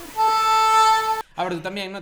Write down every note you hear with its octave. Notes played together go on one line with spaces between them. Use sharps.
A4